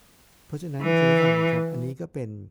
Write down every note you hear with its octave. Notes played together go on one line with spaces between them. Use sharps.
E3